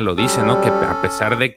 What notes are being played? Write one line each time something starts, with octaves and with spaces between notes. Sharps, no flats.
F#3 G3 C#4 A4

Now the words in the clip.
lo dice, ¿no? Que a pesar de